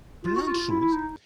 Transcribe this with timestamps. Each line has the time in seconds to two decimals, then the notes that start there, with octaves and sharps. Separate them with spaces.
0.25 F4
0.35 F#4
0.47 F4
0.58 F4
0.69 E4
0.80 E4
0.92 D#4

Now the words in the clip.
plein de choses